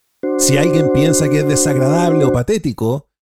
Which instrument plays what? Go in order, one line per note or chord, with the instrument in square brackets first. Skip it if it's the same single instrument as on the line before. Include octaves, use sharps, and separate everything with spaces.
[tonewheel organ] D4 F#4 C5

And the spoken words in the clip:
Si alguien piensa que es desagradable o patético,